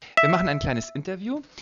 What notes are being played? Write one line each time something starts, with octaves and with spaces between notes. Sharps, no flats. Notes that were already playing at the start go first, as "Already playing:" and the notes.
E5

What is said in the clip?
Wir machen ein kleines Interview